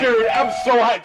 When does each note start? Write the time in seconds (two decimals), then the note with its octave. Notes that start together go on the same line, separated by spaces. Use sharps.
0.23 E5
0.29 G5
0.35 F#5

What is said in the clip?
Dude, I'm so hyped.